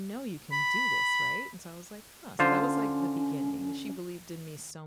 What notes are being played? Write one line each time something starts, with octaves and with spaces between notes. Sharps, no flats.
B5
D3 C#4 F4 C5